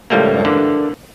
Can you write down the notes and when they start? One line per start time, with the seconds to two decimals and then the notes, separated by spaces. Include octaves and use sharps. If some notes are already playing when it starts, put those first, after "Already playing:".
0.10 C#2 A2 F3 G3 A3 A#3
0.45 D3 E3 A#3